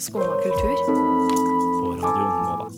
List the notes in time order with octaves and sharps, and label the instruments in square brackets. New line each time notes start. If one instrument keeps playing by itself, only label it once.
[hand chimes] A#4 C#5 [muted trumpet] C5
[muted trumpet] B5
[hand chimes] C4 D#4 A4
[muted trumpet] A4 [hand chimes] G#5 D6